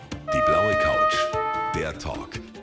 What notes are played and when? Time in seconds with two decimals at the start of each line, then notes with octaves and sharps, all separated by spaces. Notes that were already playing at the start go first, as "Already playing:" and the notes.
0.29 D#5
1.33 A4